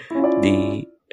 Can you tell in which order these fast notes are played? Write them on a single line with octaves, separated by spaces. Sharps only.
E4 C#4 F4 D5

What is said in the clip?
di